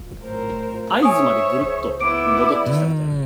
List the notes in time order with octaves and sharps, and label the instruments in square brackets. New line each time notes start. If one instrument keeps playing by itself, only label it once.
[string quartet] A2 A#4 C5
[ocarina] C5 [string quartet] C#5 E5 [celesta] G#5 D#6
[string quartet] B3 E4 [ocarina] D6 [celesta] D7
[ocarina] D5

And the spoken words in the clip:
合図までぐるっと戻ってきたみたいな。